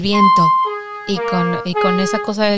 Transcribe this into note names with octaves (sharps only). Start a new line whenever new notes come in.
C6
G#4
A#3
G#4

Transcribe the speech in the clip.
viento y con, y con esa cosa